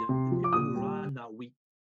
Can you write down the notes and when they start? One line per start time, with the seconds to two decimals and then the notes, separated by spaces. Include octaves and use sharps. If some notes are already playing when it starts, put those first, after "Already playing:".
Already playing: C6
0.09 C3
0.31 F3
0.44 D6
0.53 A#2 D#6
0.75 G3